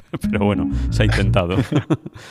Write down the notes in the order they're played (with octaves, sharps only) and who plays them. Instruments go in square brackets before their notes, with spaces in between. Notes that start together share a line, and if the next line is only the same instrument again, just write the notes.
[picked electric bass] G#3
C#4
B1
A1
A#1